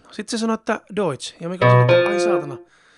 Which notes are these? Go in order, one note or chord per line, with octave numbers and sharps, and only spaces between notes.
B2
F3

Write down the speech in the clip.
Sitten se sanoi, että Deutsch. Ja mikä oli sille, että ai saatana.